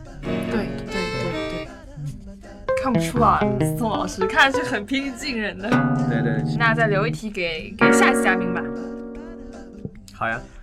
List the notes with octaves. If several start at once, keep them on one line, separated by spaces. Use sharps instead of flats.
F#2 A#2 D#3
C#3
A4 C5
D#4 G4
C5
E3
D2
G#3
D#3
D4
A4
B4
D#2 C#3 B3
A#3 C#4 D4 F#4